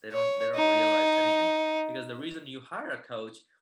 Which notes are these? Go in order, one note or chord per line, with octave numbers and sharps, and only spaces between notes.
C#5
D#4